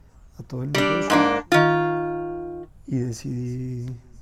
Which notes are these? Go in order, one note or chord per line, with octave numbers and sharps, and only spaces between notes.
G3 D4
G#2 A#3 D4
D#3 F4